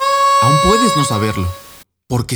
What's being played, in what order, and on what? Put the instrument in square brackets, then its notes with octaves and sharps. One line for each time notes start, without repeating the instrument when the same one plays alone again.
[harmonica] C#5